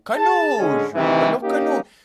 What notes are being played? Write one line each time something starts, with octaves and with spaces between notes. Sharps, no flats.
G#4 A5
D3 G#3 C#4
D2 C3 D#3 E3
A#3 C#4 D#4 G4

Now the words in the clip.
canojo, olha o canojo.